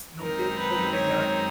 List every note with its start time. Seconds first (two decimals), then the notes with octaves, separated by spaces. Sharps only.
0.22 F#2 D#3 G#3 C4 D#4 A#4
0.58 B4
0.94 C#5